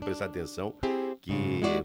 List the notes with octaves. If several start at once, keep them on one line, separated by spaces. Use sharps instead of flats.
D4
C4 E4 G4 G#4
G#2 C#3 F4
G#3 E4 F#4 D5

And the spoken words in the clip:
que prestar atenção que